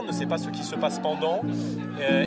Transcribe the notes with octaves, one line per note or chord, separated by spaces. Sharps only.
A#2 F3 A3 D4 G#5
G5
F#3 A#3 C#4 E4 F#5
F5
G5
G#5
A#2 F3 A#3 D4
F3 A3 C4 E4 G#5